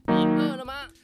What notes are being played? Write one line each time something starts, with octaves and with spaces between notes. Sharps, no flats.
D#3 F#3 A#3 D#4